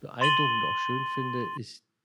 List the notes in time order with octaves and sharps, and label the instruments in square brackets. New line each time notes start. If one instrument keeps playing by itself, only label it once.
[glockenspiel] C6 A6 D#7 F#7 G7